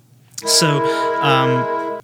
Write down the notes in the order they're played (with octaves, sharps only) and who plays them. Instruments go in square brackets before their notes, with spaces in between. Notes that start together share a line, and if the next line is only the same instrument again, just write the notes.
[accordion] G#3 E4 [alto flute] A#4